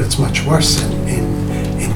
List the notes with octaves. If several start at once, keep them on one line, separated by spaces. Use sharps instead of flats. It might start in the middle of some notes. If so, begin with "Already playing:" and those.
Already playing: D3
F#3 B3
D3
F#3 B3
D3
F#3 B3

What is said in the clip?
it's much worse in in, in